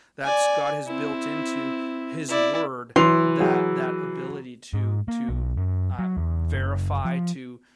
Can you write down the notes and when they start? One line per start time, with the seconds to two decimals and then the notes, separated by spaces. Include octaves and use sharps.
0.24 D5 G#5
0.86 C4 E4
2.29 E4 D5
2.96 E3 F#3 E4 C6 F7
3.40 F#3 F#4 G#4
4.73 G#2
5.08 A#3
5.29 B1
5.57 F#2
5.99 F#3
6.17 E2
6.53 F#1
7.05 F3